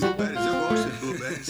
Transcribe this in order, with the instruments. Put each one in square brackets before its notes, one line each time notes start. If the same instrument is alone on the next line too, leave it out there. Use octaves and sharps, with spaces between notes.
[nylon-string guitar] G3 [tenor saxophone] F#4
[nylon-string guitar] G#3
[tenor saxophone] F4
[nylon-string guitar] C4
A3